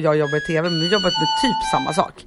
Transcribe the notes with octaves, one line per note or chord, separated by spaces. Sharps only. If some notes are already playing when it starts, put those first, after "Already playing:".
G#6
F#6
A5
G5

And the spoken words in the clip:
jag jobbar i TV, men vi jobbar med typ samma sak.